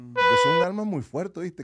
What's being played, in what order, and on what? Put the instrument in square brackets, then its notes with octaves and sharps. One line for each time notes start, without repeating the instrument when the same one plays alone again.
[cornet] B4